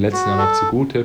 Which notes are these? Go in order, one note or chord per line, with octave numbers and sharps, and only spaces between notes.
F#4
A4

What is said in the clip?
letzten Jahren auch zugute.